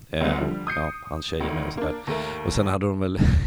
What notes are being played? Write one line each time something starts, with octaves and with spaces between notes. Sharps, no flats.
D2 G3 G#3 B3
D3 F3 G3
D#6 G6 C7 C#7
D2 D#3
A#3 D4
D#2 A3 A#4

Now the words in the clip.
Eh, ja, hans tjej är med och sådär. Och sen hade de väl,